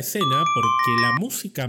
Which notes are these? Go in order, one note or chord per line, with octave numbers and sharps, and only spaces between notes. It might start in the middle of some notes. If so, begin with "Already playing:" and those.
D6
D6
D7
C6
A#6
A#6